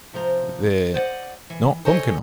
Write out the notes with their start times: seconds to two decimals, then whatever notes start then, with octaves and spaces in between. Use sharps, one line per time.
0.13 C3 F3 C5 A#5
0.94 C5 D5 D#5 F#5
1.50 E3
1.85 A4 C5 C#5 D#5 F#5 G#5